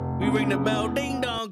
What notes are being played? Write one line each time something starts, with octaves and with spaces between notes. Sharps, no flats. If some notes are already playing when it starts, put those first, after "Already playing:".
Already playing: F1
F2 C#3
E2